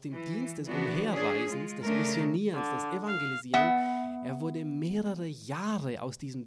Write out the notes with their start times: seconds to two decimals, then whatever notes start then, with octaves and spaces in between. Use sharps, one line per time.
0.13 E3
0.67 E3 F3 B3 D4 F#4
1.11 C#4 D4 G#4
1.49 G#3 F4
1.83 C#3 A3 D4 A#4
2.53 D3
3.07 F5
3.54 B3 E5 F#5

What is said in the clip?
dem Dienst des Umherreisens, des Missionierens, des Evangelisieren, er wurde mehrere Jahre aus diesem